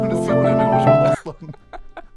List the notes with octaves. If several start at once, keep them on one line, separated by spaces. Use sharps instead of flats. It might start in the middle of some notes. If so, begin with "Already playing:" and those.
Already playing: C3 A3 E5
F3
C3 D5
A3 E5
A5
C3
G5
D3 E5